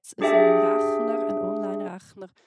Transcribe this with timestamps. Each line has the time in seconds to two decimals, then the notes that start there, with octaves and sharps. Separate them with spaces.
0.21 D4 G4 G#4 E5 G5